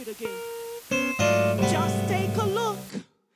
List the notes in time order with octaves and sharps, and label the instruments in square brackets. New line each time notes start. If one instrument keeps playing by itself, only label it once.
[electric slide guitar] A#4
[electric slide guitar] B3 C#4 [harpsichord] C5
[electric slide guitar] G#2 F#3 A3 [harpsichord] D4 F4 D#5
[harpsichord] C2 B3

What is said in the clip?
it again. Just take a look